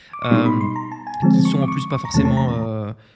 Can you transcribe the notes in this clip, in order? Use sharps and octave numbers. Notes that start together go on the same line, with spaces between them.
D6
C#6
B2 G3 B3 D#4 C6
B5
C6
A#5
A5
G#5
D3 F3 G#3 C4 A5
C#6
D6
C#6
C#6
A#5
E2 C3 E3 A3 C#4 A5
A5
A#5